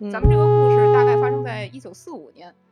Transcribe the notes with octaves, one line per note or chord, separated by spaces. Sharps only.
B2 G#4